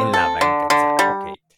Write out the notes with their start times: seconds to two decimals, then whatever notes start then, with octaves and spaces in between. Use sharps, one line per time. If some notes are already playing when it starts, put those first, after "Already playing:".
Already playing: C4
0.14 A4
0.41 D3
0.70 D3
0.99 G3